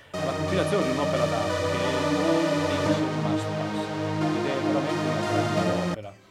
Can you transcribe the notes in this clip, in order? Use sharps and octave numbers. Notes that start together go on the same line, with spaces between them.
F#2 D#3 D#5
D5
D#5
D5
B4
D4
G#2 D#3 D#4
F4
D#5
F5
F#2 F3 D#5